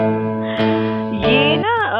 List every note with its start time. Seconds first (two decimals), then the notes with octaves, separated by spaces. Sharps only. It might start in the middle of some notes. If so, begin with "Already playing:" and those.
Already playing: A2 A3 E4
0.58 A2 A3 E4
1.23 D3 A3 D4